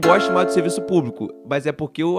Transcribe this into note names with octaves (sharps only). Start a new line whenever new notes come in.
A3 C#4 F4